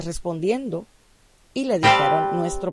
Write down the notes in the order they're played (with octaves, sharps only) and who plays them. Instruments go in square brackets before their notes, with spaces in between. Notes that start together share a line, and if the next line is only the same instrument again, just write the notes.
[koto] G3 C4 G4 B4 F5 A5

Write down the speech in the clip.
respondiendo, y le dijeron, nuestro